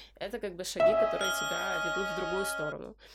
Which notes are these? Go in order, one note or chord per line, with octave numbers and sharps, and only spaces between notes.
C#4 D#5 E5
F6 G7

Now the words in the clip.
это как бы шаги, которые тебя ведут в другую сторону.